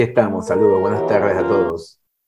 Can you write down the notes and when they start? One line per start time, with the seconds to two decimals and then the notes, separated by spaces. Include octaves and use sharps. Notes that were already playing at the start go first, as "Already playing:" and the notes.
0.18 A3
0.47 A#4
0.89 B2 E3 F#3 G4
1.35 A#3 C#4 F4